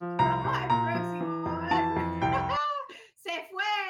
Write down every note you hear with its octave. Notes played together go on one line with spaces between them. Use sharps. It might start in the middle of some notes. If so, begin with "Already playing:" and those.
Already playing: F3
C2 A#5
C2
A#2 A#5
F3
E3
F2
E3 A5
F2
C2 G5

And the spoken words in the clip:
Vamos al próximo. se fue.